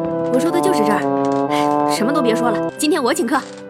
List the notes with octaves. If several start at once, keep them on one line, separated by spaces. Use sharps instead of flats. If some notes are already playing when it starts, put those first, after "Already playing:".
Already playing: E3
D3
C#3
D3
E3